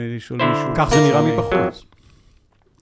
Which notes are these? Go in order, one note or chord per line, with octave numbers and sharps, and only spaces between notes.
D3 E4 C5
A#3 A#5
F2 F#3